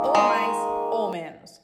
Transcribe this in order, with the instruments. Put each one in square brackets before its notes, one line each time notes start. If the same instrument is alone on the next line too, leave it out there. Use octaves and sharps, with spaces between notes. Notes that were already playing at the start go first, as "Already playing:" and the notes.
Already playing: [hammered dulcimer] D#3 A#3 F4 G#4
[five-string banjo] G#3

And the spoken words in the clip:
ou mais ou menos.